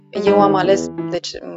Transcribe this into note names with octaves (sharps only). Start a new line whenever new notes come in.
G#3
G#2 G3
D#3
D#3
E2 E3
E3